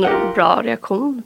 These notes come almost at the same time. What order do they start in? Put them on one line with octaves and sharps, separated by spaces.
F#5 G4 A#4 F4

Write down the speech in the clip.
bra reaktion.